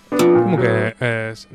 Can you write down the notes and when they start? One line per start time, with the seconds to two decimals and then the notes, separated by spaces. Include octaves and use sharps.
0.12 B3 D4
0.19 F2
0.35 A#2
0.58 F#3 B3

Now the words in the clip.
Comunque, eh,